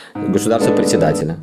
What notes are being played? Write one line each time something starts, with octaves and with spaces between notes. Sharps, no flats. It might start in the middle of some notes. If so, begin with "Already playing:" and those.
G#2
G#3 B3 D4 A4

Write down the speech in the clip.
государство председателя.